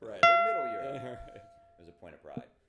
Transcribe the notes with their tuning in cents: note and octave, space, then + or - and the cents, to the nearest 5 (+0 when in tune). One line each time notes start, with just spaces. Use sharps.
F5 -40